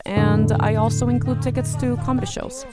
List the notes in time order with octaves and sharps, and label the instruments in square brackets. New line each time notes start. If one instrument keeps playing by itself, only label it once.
[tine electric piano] F2 A2 D3